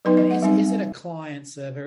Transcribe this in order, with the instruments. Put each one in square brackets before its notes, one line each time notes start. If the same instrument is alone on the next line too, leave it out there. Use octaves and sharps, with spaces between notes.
[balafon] F#3 B3 D#4 B4
D#5
F#5
G3 C4 D#4